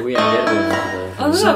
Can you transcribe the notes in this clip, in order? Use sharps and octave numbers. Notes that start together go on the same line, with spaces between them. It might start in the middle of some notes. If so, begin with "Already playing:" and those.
A3 D#5
E4
A#5 B5